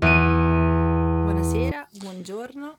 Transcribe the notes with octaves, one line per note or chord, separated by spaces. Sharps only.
E2 D#7